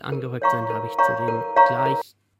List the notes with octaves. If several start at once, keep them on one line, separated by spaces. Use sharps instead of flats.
A#4
C#5 F5 A#5 C#6
A#4
C#5 F5 A#5 C#6
A#4
C#5 F5 A#5 C#6
A#4